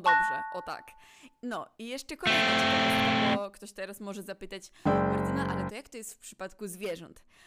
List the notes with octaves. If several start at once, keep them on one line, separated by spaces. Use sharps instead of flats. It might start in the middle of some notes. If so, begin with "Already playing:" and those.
A5 C#6 F#6 A#6
A3 C4
F#1 G#3 D5 G5 E6